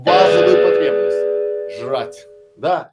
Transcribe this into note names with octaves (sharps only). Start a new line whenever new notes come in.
G#4 B4 D5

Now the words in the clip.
базовую потребность. Жрать, да,